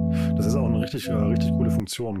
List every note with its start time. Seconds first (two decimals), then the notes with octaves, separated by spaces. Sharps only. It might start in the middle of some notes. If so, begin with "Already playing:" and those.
Already playing: F2 E3 A3
1.04 F2 E3 A3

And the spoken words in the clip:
Das ist auch eine richtig, äh, richtig coole Funktion.